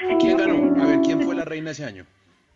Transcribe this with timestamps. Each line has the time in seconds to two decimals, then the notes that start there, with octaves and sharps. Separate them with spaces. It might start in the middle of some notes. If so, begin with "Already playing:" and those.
Already playing: F#4
0.09 E4
0.45 D4
0.63 C#4
0.80 E4